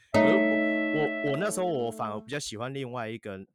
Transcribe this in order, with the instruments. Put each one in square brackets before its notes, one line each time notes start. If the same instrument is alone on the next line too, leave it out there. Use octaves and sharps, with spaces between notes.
[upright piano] A3 [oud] D#4 [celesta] C#5 [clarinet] E5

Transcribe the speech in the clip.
可是我我我那时候我反而比较喜欢另外一个